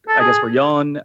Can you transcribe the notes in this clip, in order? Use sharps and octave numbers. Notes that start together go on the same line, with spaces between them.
A4
G#4